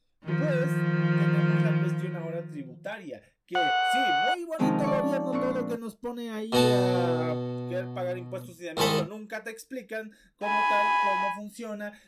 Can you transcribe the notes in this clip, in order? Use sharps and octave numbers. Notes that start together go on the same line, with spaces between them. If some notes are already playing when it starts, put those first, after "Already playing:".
D#3 F3
F#5
C3 D#3 F3 G#3 C4 C#4
D5 C#6
A#2 C4 D4 C#6
B2 F#4 A5
C2 D#3 G#3 A4 B5
G#5 B5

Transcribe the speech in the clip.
pues tenemos la cuestión ahora tributaria, que sí, muy bonito gobierno todo que nos pone ahí a querer pagar impuestos y demás, pero nunca te explican como tal cómo funciona